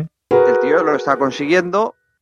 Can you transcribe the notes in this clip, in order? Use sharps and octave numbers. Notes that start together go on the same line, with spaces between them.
F#4 G#4 A#4 B4 F#5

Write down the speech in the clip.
El tío lo está consiguiendo,